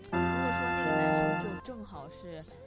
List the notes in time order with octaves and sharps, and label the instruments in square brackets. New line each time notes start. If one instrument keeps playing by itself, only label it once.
[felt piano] F2 [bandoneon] F5 A5
[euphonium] D#3